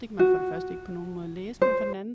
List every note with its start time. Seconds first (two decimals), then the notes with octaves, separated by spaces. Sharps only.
0.19 F#4
1.62 C5